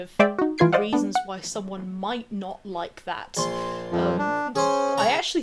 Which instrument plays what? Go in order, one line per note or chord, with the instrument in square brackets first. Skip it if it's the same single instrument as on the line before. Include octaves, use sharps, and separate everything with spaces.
[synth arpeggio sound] G#3 C5 D5 E5 G5
D#4 F#4
E3 F4 B4 G#6 C7 D7
C5 D5 D#5 F5 F#5
B3 D4
F#5
[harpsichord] A#1 C6
[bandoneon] F2 F3
D4
[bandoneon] C#4 [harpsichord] G#4 C5
[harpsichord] C#3 C#5 A#5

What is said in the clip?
of reasons why someone might not like that. Um, I actually